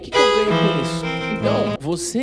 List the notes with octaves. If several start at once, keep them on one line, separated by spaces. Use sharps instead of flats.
G#4 B4
E3 F3
C4 A#4
A2 G#3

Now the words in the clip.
que, que eu ganho com isso? Então, você,